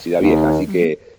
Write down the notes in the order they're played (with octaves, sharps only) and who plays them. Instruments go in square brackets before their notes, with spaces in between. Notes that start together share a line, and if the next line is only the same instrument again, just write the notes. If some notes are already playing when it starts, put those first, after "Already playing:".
[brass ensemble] D#2